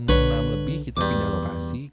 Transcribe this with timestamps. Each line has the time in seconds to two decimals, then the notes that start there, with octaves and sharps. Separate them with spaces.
0.08 B1 D3 B4 C#5
0.97 E2 G2 D6